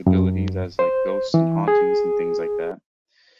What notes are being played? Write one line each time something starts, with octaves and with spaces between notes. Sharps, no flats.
F#2
C5
E3
G#4